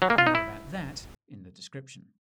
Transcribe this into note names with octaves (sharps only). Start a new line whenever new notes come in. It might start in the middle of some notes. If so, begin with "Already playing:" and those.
F#3
A#3
F4
D#4
E4